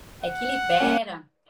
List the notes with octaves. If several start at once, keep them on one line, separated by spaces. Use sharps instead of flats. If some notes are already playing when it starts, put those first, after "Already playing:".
F#5
A#3 C#4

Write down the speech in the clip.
é que libera